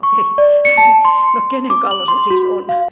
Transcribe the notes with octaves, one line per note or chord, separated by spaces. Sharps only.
C#6
D5
C#7
A5
C6
D6
F#7
C6
F#4
F5